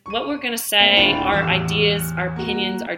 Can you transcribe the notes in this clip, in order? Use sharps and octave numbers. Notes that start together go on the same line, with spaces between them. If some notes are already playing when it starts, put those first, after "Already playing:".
C#6 D#7
A3 A#3 C4
D1 D4 F4 G5 B5 F7
E2 A2 G3 D6 E6 E7
A#3 F#4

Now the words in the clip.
what we're going to say, our ideas, our opinions are